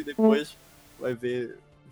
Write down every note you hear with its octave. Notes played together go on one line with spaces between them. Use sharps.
A3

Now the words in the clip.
E depois vai ver